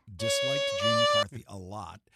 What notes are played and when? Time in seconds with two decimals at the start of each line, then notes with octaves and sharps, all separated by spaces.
0.21 C#5
0.81 D5